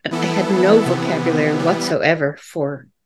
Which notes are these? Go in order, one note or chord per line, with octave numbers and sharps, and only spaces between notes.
E3 B3 E4 A4
C3 E3 B3
E3 G3 B3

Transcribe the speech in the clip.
I had no vocabulary whatsoever for